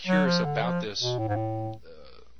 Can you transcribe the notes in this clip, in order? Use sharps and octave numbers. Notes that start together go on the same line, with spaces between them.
F#3
F3
D3
F3
B2
A2
G#2
A2